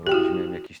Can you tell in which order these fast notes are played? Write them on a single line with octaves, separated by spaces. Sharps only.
G4 G5 F#4 E4